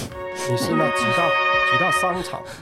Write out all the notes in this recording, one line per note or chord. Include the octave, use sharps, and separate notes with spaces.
F#4 C#5 A#5
D#5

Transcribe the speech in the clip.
你是那几大几大商场，